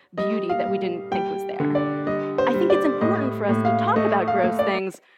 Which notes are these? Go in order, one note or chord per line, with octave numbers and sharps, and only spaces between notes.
G3 D#5
F5
G3
G3 G5
D3
D5
G3 D#5
C5
G3
D5
A2 D#5
A2
F5
A3 D#5
F5
A3
D5